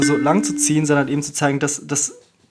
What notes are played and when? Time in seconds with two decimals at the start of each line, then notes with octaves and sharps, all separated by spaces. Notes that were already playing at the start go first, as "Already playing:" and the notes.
0.02 D4